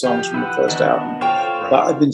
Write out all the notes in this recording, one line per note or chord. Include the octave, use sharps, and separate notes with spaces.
F3 G4
E4 B4 F#5
D#3 B3 D4 F#4
F4 A4 C5 C#5 F5 G5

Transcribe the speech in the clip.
songs from the first album. Right. But I've been